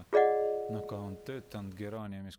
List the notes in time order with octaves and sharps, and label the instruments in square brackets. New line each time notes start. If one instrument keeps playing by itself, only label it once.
[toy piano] F4 G#4 D5 D#5 F#5